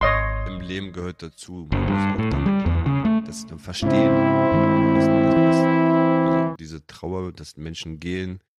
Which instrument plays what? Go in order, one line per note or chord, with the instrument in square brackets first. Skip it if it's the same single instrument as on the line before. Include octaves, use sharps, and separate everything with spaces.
[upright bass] G#1 [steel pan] C#5 D#5 C6
[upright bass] F3 F#3
[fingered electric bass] F#1
G2
A2
C#2
G3
E2
C#3
A3
[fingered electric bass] G#2 C#3 [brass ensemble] C4 E4
[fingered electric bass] G2 D#3 G#3
E3